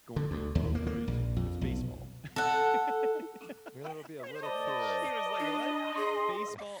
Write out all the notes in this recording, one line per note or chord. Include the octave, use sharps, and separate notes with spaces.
D3
D2
D#2
A#3
A#3
A#1
F2
B1
A4 F#5
C5 D5 D#5 A5
D4
G#4 C6